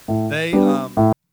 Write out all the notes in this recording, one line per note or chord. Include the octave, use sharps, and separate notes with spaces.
A2
G3 B3 D4
A2